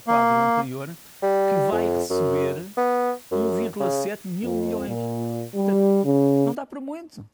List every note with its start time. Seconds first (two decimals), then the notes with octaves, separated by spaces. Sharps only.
0.07 A#3
1.23 G3
1.72 F2
2.10 F#2
2.77 B3
3.32 F#2
3.80 C#3
4.43 F2
4.88 A#2
5.55 G3
6.04 C#3